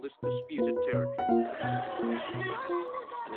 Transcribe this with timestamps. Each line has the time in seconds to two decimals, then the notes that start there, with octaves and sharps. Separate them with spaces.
0.23 B2 B4
0.58 A#3 F4 B4
0.76 B4
0.93 B2 C#5
1.18 F#5
1.29 A#3 F4 F5
1.63 B2 F#5
1.99 A#3 F4
2.34 B2
2.69 F4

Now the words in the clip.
this disputed territory. And